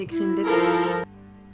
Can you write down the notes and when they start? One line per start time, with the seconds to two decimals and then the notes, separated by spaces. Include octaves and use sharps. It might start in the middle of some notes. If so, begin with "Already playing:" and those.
0.12 E4
0.45 F3 A4 A#4